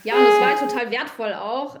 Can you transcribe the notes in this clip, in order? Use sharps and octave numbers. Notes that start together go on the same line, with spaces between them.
G#4